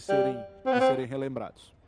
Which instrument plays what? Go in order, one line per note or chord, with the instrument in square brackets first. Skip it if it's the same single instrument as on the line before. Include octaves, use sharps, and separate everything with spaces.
[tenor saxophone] G3
C4
B3
C4